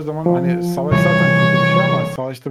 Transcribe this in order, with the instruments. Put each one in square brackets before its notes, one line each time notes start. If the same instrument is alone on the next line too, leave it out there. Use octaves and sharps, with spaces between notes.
[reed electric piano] F3
[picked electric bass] C3 E3 G3 [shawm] C#5